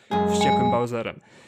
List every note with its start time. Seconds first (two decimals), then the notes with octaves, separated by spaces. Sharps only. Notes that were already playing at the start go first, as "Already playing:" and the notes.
0.11 F#2 G#3 G#4
0.41 G#5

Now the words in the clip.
wściekłym Bowserem.